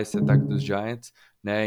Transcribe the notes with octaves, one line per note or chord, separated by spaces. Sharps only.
G#3
D3
C#3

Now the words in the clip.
esse ataque dos Giants, né?